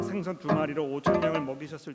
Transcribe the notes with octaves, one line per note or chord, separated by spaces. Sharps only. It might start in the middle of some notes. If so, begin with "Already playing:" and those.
Already playing: G#2 G3 A#3 F4
A#2 F3 G#3
F2 C3 G3 A#3 D#4
D4
D#4
D4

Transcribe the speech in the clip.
생선 두 마리로 5천 명을 먹이셨을